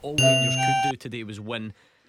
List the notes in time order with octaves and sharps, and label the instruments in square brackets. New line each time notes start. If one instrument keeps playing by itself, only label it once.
[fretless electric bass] C3 [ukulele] B4 D#5 E5 [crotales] F7
[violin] G5